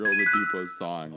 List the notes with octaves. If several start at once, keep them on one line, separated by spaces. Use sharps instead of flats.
G#6
D#7
B6
F#6
E6